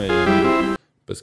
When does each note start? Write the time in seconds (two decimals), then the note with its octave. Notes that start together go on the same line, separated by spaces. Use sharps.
0.09 F4 G#4
0.26 G3 E4 G4
0.44 C4 E4